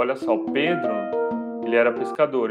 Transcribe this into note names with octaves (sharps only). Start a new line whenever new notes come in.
E4
B3
F5
D#5
A#4
A#3
F4
G4